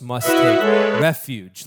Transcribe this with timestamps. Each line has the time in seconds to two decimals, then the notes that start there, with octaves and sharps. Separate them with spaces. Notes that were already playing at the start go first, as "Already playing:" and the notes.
0.23 E4 F#4 B4 D#5 E5 F#5
0.63 G#3 A4 B4 C#5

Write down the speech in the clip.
must take refuge,